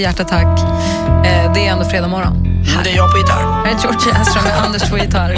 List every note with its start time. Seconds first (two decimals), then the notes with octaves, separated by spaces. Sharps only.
0.11 D#4 E4
2.98 D5
3.23 C#5
3.35 A4
3.51 A4
3.64 E5
3.77 G4
3.95 D6
4.15 A5
4.28 C#6
4.42 D#5
4.58 D#6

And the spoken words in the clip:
hjärtattack. Eh, det är ändå fredag morgon. Mm, Det är jag på gitarr. Här är George Astra med Anders på gitarr.